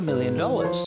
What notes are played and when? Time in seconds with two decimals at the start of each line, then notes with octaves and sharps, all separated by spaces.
0.07 G#2 B4
0.21 G#2
0.36 E3
0.51 E3
0.60 C#5
0.64 F3 C5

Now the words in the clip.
million dollars.